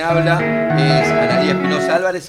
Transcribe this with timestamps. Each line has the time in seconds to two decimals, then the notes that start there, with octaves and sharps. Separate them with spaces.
0.09 D#3 E5
0.39 A#3 E4 G#4
0.70 D#3 F#5
0.81 F#5
0.90 E5
1.00 A#3 E4 G#4
1.11 E5
1.30 F#3 E5
1.60 C#4 F#4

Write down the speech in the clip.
habla es Analía Espinosa Álvarez,